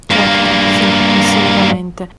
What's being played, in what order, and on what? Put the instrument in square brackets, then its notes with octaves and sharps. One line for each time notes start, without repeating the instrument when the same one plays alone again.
[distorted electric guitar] G2 A#3